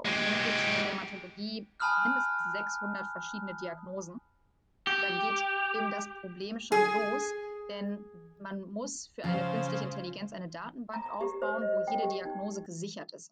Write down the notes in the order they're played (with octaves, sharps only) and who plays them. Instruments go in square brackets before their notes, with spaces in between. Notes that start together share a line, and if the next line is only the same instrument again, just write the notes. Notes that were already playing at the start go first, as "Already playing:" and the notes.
[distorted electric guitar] G#3 G4
[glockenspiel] G#5 A5 B5 D#6 F6 F#6
[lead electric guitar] G4
[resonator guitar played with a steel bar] G#4
[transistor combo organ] C#3 [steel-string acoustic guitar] F3 [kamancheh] C5 F5
[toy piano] A#5
A#5
G4
C5
D#5
G5
G4
D#4